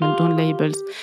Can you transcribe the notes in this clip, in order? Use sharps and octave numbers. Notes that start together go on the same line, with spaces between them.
F4 G4 G#4
G#4
G4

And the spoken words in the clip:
من دون labels